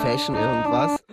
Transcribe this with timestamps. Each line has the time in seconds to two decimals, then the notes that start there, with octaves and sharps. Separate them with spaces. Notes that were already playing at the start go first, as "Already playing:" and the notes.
Already playing: D4
0.34 D#4
0.65 D4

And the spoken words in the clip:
Fashion irgendwas.